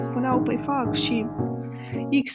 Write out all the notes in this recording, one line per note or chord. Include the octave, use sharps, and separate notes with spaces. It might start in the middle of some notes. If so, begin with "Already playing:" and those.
Already playing: B2 A#3 C#4 G#4
A#1 G#2 D#3
A#1 G#2 D#3
B2 A#3 C#4
B2 A#3 C#4